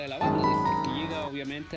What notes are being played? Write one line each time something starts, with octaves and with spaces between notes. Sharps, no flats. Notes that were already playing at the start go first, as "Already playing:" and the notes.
G#1 F#2 D#3 G#3 A5
B5
A#5